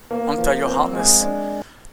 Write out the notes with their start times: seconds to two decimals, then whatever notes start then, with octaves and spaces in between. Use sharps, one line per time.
0.11 A#3
0.38 F3
0.65 C4
0.93 G#3
1.20 D4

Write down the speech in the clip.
Und der Johannes